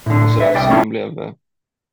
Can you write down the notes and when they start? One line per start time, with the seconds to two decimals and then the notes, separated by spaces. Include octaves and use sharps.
0.06 A2 D3
0.40 B4 E5
0.54 C2 D5 G5
0.70 A3 C#4 D4 E4 F4 A4